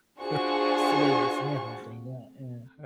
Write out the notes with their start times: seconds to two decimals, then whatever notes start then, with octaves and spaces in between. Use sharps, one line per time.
0.21 D4 F4 F#4 G#4 C5 C#6